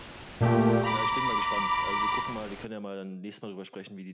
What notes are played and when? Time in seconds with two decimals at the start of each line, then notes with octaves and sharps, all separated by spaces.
0.41 A#2 A3 G4
0.83 A#5 B5 D6